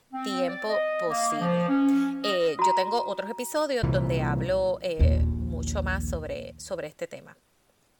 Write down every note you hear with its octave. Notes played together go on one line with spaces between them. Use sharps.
C4
D5
D#5
A#3
F3
C#4
D#5
F#4 A#5
C2 A#2 E3
A#1 D#2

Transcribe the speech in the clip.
tiempo posible. Eh, yo tengo otros episodios donde hablo eh, mucho más sobre, sobre este tema.